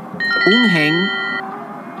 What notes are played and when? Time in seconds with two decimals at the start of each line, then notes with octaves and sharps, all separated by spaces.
0.20 A#6
0.31 F6
0.41 B6
0.52 G7